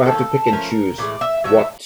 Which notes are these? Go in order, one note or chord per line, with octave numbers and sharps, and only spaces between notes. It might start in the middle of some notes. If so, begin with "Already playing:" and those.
D#3 F#3 A#3 C#4 A4
F3 A3 C#4 A#4
A2 E3 G#3 D5
E5
D3 F#3 A3 E5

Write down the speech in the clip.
I have to pick and choose what